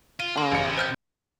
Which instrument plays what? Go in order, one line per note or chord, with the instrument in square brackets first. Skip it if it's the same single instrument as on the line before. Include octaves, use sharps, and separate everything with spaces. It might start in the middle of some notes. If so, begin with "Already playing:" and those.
[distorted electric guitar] F4 [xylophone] D#7
[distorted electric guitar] A#3 [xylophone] C6
[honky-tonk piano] A1 C#7
[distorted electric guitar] C3
[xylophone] C5 F6 G6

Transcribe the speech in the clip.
uh,